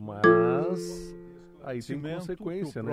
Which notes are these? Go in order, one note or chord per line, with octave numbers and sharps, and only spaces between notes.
F3 A4 D6 G#6